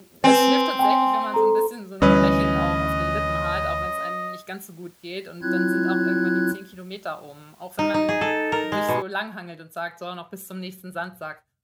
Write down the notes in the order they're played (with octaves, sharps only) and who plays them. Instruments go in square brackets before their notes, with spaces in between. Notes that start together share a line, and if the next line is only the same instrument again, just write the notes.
[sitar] C4 [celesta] B4 G#5
[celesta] G5 G#5 C6
A4 A#5
[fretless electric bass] D2 E3 [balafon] G3 [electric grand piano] C#4 B4 [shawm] D#5
[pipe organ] F#3 C4 E4 F4 F#6 G#6
[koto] D#4
D#4
G#4
A4
A#4
G#3
B2